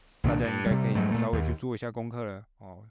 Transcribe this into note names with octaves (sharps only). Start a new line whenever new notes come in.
C2 A#2 D#3 D4
G2
C3 G3
G#2 F#3 G3 A3
A#2 A3
D#2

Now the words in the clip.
大家应该可以稍微去做一下功课了哦。